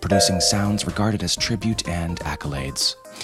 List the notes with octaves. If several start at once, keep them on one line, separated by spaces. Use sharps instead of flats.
B4 C5 D5 D#5 F5 A#5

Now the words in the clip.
producing sounds regarded as tribute and accolades.